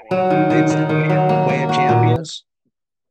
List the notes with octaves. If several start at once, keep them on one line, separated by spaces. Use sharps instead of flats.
F#3
D#3
D#3
D#3
D#3
F#3
A#3
A#3
F#4
A#2